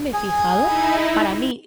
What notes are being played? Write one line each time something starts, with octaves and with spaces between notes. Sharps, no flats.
G#4 G#5
D#4 E4